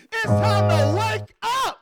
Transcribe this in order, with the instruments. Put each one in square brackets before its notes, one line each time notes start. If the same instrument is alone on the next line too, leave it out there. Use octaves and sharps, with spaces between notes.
[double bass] G#2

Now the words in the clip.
It's time to wake up.